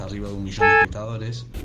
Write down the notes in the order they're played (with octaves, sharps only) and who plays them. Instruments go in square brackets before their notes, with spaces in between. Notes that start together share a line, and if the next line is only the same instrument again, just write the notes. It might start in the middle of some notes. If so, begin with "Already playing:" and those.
[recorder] A4 [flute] G#5